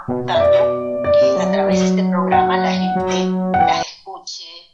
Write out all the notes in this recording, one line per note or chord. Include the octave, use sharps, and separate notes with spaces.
B2
B2
E5
D5
D5
C3
F#3
G3
F#3
F#5
F#3
F#5
E3 G5